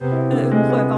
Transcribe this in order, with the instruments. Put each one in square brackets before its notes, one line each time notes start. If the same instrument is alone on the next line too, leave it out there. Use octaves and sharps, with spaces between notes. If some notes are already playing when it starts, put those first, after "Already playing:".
Already playing: [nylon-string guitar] C3 [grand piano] B3
[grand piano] E4
D3
G#3
B3